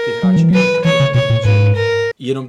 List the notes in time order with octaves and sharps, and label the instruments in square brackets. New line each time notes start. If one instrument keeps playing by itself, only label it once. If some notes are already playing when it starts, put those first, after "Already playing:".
Already playing: [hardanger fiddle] A#4
[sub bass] F#3
E3
[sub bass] F#3 [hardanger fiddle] B4
[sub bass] E3 [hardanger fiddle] C#5
[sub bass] C#3
[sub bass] B2 [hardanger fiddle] C#5
[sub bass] A#2
[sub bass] G#2 [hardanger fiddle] B4
[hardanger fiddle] A#4